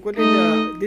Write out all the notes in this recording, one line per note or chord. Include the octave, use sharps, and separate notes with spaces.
A3 D#4 D#5